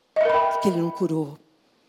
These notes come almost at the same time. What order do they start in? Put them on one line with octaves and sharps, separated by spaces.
D#5 E5 A#4 B5 G5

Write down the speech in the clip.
porque ele não curou.